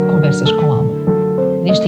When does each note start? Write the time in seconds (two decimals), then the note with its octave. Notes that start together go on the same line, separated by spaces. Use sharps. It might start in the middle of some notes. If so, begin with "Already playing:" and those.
Already playing: D3 F#3 A3 A#4
0.15 D3
0.45 A3 A4
0.76 D3
1.07 F#3 A4
1.38 C4 C5
1.69 A3 D#5